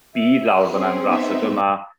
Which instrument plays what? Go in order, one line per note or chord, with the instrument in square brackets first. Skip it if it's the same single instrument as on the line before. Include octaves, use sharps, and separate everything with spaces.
[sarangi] E5
[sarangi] C4 [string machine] C#4 G#4
[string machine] B3 D#4 E5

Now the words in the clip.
byd lawr fyna'n ras, a ti'n ma,